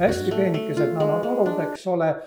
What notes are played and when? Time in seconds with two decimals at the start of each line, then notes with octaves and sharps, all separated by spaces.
0.09 F#4
0.31 A3
0.54 A3
0.77 F4
1.00 G#3
1.23 G#3
1.46 D4